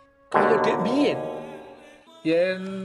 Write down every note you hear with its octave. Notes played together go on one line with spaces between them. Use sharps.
D#2 B2 D3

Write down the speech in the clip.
kaya dek bien yen